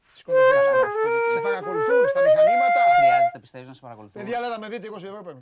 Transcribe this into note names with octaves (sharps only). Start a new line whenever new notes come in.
C5
C#5
C5
G#4
A4
A#4
G#4
A4
B4
C#5
C#5
D#5
D#5
F5